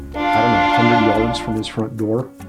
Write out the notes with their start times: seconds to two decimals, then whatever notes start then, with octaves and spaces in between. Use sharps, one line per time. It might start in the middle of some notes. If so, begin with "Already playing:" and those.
0.16 D4 F4